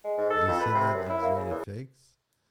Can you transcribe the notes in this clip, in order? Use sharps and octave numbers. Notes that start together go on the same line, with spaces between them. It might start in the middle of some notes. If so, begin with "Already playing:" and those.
G#3
G#2
A4
F2
B4
C3
F#2
E4
A#3
C#3
E2